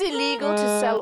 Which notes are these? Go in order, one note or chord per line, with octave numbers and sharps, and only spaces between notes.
A#4
G#3